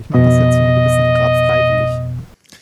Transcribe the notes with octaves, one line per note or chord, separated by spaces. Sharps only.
F2 B2 D#5